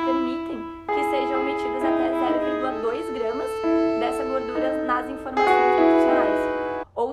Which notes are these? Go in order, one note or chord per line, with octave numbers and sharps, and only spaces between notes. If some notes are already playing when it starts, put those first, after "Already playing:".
Already playing: E4
E4 G#4
G#4
D#4 E4
E4
D#4
G#4
A4
E4
D#4
G#4
F#4 B4
E4
D#4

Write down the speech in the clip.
permitem que sejam omitidos até 0,2 gramas dessa gordura nas informações nutricionais. Ou